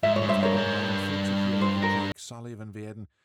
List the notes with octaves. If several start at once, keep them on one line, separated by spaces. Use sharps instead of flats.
G#2 E5
C#5
G#2
G2 C5 E5
A#4 C#5
G#2
G2
C5
A#4